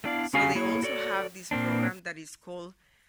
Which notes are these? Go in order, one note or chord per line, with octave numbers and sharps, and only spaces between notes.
A3 B3 D4 E4 D5 F5
D3 C#4 F#4 G#4 F5 G#5
A#3 E4 G#4 C#5
F#4 A4 C#5 D5
A#2 A#3 C4 D4